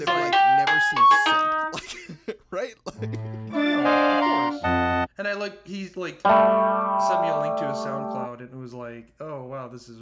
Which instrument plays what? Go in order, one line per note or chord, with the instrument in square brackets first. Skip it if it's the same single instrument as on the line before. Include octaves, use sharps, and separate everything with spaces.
[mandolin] F4
G4
G#4
C#6
G#4
D#4
[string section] A2
[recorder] D4 [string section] D6 A6
[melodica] C5 D#5 G#5 [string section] D5 F5 F#5
[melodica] A#5 C6
[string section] F2 [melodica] D#5 F#5 A5
[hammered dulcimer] G3 A3